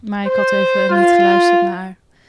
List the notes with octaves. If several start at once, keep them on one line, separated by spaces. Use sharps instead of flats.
C5
F4